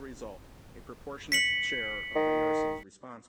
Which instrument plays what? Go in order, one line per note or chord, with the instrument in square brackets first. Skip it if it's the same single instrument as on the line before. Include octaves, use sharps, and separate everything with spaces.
[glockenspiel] B6 C#7 F#7
[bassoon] D#3